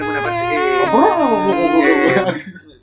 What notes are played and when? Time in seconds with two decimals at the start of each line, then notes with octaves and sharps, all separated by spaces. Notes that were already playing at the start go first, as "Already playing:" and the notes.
Already playing: G#4
0.25 F4
0.57 F#4
0.88 D#4
1.20 D#4
1.52 F4
1.84 F#4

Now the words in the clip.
alguna parte. Eh, tapa. eh,